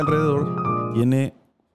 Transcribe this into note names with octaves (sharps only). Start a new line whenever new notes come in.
D#6
A#2 F3 A#3 D6
C3 F3 G#3
D#6
A#2 G#3 D4 F4 D6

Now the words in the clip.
alrededor tiene,